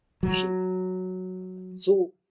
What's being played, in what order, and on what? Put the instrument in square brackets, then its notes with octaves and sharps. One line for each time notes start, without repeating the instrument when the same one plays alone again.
[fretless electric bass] F#3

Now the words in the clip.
של הרצו,